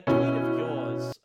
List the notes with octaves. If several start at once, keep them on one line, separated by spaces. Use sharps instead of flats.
B2 C#4 E4